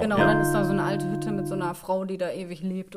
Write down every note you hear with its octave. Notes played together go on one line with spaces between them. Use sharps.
D3 D#4 F4 G6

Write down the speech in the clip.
Genau, ja. dann ist da so eine alte Hütte mit so einer Frau, die da ewig lebt